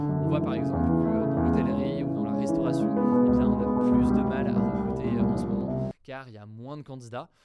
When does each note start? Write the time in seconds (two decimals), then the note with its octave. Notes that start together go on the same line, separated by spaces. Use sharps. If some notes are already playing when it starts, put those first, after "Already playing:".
Already playing: D3
0.09 F#2
0.25 E3
0.41 A3
0.57 C#3
0.73 E2
0.89 E3
1.06 A3
1.21 C#3
1.37 E2
1.53 G#3
1.68 C#4
1.84 E3
2.01 C#3
2.17 G#3
2.32 C#4
2.49 E3
2.65 C#3
2.80 G#3
2.97 B3
3.12 B2
3.28 C#2
3.44 G#3
3.60 B3
3.76 B2
3.92 C#2
4.08 G3
4.24 C2
4.40 A#2
4.56 C2
4.72 G3
4.88 C2
5.04 A#2
5.20 C2
5.35 F3
5.52 C2
5.68 C3